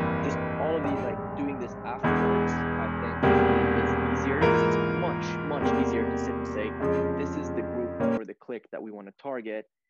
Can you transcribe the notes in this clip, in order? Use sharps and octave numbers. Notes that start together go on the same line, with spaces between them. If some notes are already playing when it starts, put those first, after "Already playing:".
Already playing: G1 F2 E3 G3 A#3
A#1 G#2 G3
E1 E2 E3 G#3
E1 E2 C3 G3 A#3
G#2 E3 A#3 F4 A#4
E2 C3 G3 A#3
F2 C#3 F3 G#3
A#2 G3 A#3 C#4